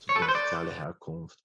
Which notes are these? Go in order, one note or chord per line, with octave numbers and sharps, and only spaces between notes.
C#5
A4
B4
C5
D5